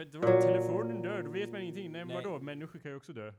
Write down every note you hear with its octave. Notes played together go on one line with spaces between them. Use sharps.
A#2 F#3